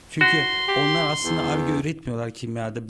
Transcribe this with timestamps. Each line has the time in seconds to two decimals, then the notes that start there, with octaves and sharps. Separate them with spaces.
0.21 F#4 C6
0.68 G4
1.24 E2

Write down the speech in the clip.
Çünkü onlar aslında arge üretmiyorlar kimyada.